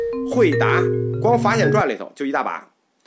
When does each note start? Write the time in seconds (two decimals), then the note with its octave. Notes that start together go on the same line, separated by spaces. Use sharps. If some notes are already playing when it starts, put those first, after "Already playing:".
Already playing: A#4
0.13 C4
0.33 A#2
0.52 A#2 A#4
0.61 G#4
0.70 F#4
0.73 C4 G#4
0.93 A#2
1.14 C#3
1.33 A#3
1.53 C#3
1.63 G#4